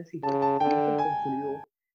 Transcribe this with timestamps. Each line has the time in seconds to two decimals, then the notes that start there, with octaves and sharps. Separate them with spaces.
0.23 C#3 A5
0.42 A5
0.60 D3 G5
0.98 G#5